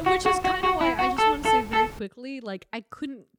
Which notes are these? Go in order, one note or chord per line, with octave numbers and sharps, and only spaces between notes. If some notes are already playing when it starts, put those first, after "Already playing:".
F#4
F#4
F#4
F#4
E4
F#4
A4
A4
A4